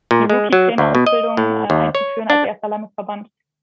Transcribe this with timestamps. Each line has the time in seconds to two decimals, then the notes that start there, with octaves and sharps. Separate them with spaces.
0.11 A#2
0.30 G#3
0.53 F#3
0.78 D2
0.95 B2
1.06 D#5
1.37 A2
1.70 D#2
1.95 C#5
2.30 D4